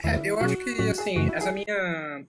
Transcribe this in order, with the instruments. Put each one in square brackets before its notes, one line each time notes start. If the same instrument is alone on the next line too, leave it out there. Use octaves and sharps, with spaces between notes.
[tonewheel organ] E2 D#3 A3 [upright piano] E4
[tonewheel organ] B2 F#3 C#4 G#4 [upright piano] F#4
[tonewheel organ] A2 F#3 C#4 [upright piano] F#4
[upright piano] G#4
[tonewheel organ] F#2 C#3 E3 A3 [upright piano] F#4
[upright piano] E4
G#4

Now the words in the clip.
é, eu acho que, assim, essa minha.